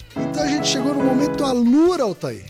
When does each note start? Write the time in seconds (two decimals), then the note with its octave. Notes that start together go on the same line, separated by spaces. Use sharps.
0.16 C#2 C#3 E3 G#3 E5
0.37 F#5
0.57 C#2 C#3 E3 G#3 E5
0.79 G#4
0.99 C#2 C#3 E3 G#3 B4
1.20 B4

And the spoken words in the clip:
Então a gente chegou no momento Alura, Altair.